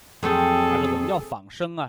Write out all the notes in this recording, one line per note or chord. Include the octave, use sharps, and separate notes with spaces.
F2 F#3 C4 G#4 A4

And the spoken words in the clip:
啊，这怎么叫仿生啊？